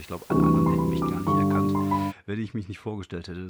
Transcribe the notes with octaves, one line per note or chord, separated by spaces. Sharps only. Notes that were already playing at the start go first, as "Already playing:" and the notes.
D2 C3 E3 G3 C#6
C#6
C#6
C6
B5
D6
G2 D3 G3 C#6
C#6
C6
B5